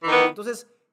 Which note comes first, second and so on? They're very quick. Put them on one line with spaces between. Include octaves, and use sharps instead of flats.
E3 D#3 B3